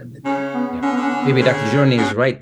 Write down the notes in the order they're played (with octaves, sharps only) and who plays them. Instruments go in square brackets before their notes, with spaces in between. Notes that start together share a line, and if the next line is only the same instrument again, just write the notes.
[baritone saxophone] C#3 [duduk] C#4
[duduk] B3
[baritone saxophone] D3 [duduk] C#4
[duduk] B3
[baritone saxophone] D3 [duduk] C#4
[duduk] C#4
B3
D3
[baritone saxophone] C#3
[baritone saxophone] B2 [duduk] C#4